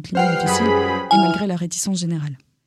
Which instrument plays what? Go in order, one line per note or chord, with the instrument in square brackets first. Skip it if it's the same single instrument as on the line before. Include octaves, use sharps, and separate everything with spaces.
[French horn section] F3 G3 B4 [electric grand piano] C5 F#5 G5 [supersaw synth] F6 C7
[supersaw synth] F#2 G#4 B5
[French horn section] E3 E4 [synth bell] G#5 [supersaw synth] F6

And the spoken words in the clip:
climat difficile et malgré la réticence générale.